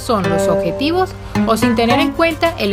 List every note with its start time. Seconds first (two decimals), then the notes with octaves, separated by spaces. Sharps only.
0.24 G3
1.35 G#3
1.62 B3
1.90 C#4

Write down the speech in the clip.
son los objetivos o sin tener en cuenta el